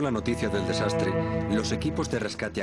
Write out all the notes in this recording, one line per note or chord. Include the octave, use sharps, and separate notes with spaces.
A2 E3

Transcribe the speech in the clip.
la noticia del desastre, los equipos de rescate